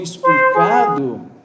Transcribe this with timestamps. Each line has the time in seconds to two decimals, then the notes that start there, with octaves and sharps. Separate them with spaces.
0.24 C5
0.55 G#4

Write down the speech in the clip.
explicado